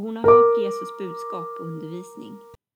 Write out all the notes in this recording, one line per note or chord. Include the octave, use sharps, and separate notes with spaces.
A#4 D6